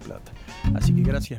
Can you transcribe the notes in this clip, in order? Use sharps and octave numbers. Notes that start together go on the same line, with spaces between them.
G#2 C#4
C3 F3
G#1